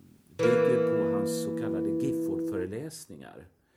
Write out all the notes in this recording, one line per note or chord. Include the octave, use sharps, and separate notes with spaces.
E3 A#3